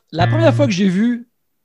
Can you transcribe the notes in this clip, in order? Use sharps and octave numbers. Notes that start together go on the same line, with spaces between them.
A#2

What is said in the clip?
la première fois que j'ai vu